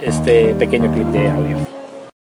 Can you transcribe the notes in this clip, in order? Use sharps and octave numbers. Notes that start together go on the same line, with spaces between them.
D#2
G3
D#2
D3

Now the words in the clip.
este pequeño clip de audio.